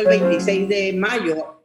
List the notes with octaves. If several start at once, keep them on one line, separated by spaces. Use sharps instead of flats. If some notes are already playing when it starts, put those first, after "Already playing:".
F#3 C#5
A3 C#4 F4 A4 C5
F#3